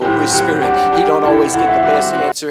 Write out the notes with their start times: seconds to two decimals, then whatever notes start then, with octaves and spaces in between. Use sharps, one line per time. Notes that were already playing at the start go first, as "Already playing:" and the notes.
0.01 A2 F#3 C4 G4
0.31 A2 F#3 C4 G4 G5
0.61 G3 D4 G4 F#5
0.92 G3 D4 G4
1.23 B2 A3 C4 E4 G5
1.53 B2 A3 C4 E4 F#5
1.68 E5
1.83 G3 C4 F#4
2.13 C4 F#4